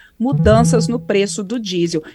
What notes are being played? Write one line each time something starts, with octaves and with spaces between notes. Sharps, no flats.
D3
E3
E2
C3
E3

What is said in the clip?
mudanças no preço do diesel.